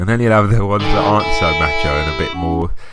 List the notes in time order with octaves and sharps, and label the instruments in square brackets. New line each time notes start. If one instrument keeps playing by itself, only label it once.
[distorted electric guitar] D3 D#3 [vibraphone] D#4 A4 G#5
[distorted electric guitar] E4 [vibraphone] A4 G#5
[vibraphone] G4
C#4 F#5 G#5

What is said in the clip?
and then you'll have the ones that aren't so macho and a bit more